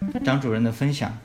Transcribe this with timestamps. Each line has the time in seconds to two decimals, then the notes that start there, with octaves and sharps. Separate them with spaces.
0.02 G3
0.08 D4
0.15 B3
0.21 C#4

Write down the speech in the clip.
张主任的分享。